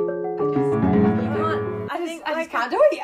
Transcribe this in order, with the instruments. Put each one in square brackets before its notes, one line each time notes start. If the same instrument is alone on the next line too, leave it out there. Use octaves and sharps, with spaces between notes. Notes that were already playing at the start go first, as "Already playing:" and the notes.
Already playing: [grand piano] F3 [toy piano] G#4
[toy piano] C#5
F#5
[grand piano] D3 [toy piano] G#4
[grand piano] C#3 [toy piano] F#5
[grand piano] A2 [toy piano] G#4
[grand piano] F#2
[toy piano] F#5
[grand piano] G#2
[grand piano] A2 [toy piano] F#5
[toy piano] B4
G#4
G#4
F#4